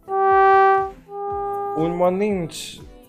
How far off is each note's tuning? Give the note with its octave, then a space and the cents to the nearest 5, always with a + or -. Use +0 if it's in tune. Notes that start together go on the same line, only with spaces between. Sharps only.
G4 -20
G4 +45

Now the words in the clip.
Úgymond nincs